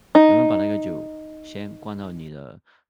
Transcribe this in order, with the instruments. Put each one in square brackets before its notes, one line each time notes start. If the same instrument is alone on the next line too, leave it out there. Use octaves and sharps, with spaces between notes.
[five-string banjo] D#4